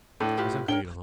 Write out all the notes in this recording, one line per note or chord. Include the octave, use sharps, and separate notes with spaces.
A2 D4 A4 B4
F4 G4 B4
D4 A#4 C#5 G5 D7 G7